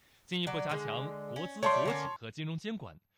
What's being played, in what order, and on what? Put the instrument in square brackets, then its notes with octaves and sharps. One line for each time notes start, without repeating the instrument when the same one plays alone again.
[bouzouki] F#3 D5
D3 G#3
C#4
[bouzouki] G3 A3 D4 [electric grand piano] C#5 A5 C6
[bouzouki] D3 A#3 C#4